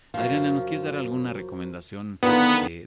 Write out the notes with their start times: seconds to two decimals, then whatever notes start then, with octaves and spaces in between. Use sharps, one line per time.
0.14 F#2 F3
2.23 D3 D#3 F3 B3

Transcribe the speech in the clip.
Adriana, ¿nos quieres dar alguna recomendación eh,